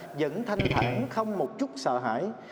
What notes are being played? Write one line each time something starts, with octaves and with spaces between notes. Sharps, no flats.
A#2
A2
B2
G#2
B2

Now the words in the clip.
vẫn thanh thản không một chút sợ hãi.